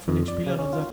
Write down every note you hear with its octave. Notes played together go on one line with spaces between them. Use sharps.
F2
D5
C#3
C#4
F4